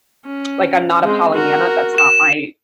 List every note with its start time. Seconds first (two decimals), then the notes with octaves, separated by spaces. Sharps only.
0.25 C#4
1.03 G#3 C4
1.34 F#4 A#4
1.98 E7